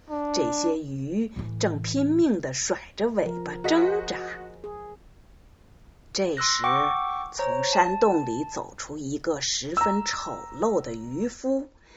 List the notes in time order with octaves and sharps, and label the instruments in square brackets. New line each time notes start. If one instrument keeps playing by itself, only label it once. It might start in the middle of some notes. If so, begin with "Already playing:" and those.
[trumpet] D4
[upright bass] A2 E3
[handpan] F3 A#4
[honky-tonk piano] F#4 D#5 B6 [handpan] G#4 A#4
[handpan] C5
G#4
[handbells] C6 E6 F#6 A#6
F#5 G5 C#6 D6 E6
C5 C#5 A#5
A5
[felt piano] A#5 E6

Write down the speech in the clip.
这些鱼正拼命的甩着尾巴挣扎。这时，从山洞里走出一个十分丑陋的渔夫，